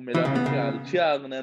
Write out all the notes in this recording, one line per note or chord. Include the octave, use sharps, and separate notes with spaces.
E3
C#3
B3
C#3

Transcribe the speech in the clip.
melhor ranqueado. Thiago, né?